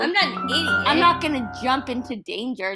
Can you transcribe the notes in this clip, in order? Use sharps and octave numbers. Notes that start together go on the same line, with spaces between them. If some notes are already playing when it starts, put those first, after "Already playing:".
F#3 D6
E6
F#2
F#6
G3 F6
C2